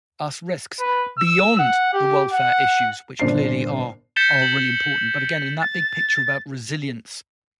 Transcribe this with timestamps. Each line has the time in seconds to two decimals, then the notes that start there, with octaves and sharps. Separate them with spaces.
0.80 B4
1.19 E6
1.59 F#5
1.93 G4
2.33 F#5
3.20 G1 A#2 D4 C5 C7
4.16 G6 A6 B6 C#7 E7 G7
4.42 F#7
5.61 A6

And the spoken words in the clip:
us risks beyond the welfare issues, which clearly are are really important. But again, in that big picture about resilience